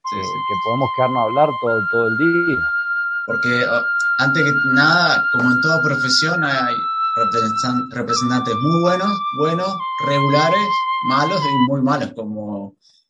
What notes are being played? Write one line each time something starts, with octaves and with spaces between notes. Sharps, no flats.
C6
F6
F6
F6
E6
E6
D6
C6
B5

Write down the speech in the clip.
que, podemos quedarnos a hablar todo, todo el día. Porque oh, antes que nada, como en toda profesión, hay representantes muy buenos, buenos, regulares, malos y muy malos, como...